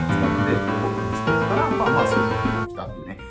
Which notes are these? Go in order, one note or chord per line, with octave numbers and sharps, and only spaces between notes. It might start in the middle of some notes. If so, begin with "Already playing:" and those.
Already playing: E2
G2
A3
G2
G2
A2
G3
A2
A2
E3 A#4
A2
G4
A3 A4
A3 G4
A2 A#4
A2 C5
A#4
A3
A2
A3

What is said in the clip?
使って広告文にしてったら、まあまあそういったことが起きたっていうね。